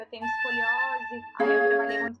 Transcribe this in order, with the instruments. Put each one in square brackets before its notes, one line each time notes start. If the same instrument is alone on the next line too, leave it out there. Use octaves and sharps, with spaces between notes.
[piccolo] A5
[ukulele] C#4 G#4 F5 [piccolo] G#6
[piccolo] A#6